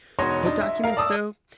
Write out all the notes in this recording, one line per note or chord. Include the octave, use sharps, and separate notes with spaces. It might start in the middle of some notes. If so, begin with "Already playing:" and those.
E1 D#4 F#4 C#5 D#5 C6
D4 D#4
E5
A#4 F5
D5 A5 D#6 E6